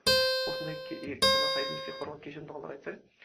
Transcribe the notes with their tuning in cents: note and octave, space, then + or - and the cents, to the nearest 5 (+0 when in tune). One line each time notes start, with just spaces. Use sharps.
C5 -10
C5 +35